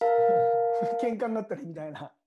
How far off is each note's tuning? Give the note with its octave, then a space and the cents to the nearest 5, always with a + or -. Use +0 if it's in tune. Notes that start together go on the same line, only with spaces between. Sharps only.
A#4 +0 F5 +0 A5 +20